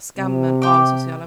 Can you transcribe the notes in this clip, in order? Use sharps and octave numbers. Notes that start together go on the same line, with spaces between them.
C3
G4 D6